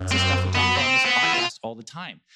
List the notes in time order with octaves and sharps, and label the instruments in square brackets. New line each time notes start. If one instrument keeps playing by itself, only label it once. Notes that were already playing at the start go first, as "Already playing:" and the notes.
Already playing: [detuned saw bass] F#2
[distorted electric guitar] C4
B3
C4
B3
E4
F4